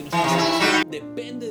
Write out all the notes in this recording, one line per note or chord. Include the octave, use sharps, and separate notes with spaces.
E3
C3
E4
G3 D#4 F#4